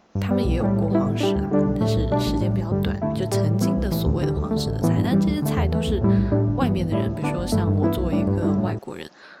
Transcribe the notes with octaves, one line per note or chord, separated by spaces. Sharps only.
G2
G3 B3
B1
A2 G3
A2
G3 B3 E4
A2
G3 D4
D2
D3 G3 D4
B1
A2 A3
B1
B2 G3 D4
A1
A2 G3
A1
G2 D3 G3
D2
D3 A3 E4
A1
A2 G3
A2
E3 G3 B3 E4
B1
A2 E3
D2
D3 G3
D2
A3
D3
A1
A2 E3 B3
G2
E3 G3
D2
D3 A3
E2
E3 A3
B1
A2 G3 E4
B1
A2 G3 D4
G1
G2 E3 B3
A1
A2 G3 E4
D2
D3 B3 D4
G1
G2 E3 A3 E4
G2
E3 B3 E4
B1
A2 G3 D4
G2
D3 G3 E4
A2